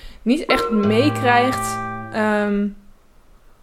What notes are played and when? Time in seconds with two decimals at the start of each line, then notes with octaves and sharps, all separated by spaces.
0.49 F#4 A#4
0.83 A2 G4